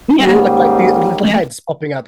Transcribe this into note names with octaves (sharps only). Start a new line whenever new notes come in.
G#2 D#3 G3 A#3 C#4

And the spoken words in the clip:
You Yeah, all looked like the little Yeah. heads popping up.